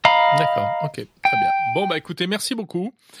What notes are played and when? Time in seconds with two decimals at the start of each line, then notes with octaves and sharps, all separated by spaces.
0.05 D#5 F5 A#5 B5
1.25 G5